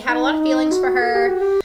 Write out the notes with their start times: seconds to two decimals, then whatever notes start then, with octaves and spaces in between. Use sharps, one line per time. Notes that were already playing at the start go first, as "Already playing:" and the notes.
0.08 D#4
0.40 D#4
0.71 F#4
1.01 A4
1.15 G4
1.28 F#4
1.41 G4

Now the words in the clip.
had a lot of feelings for her.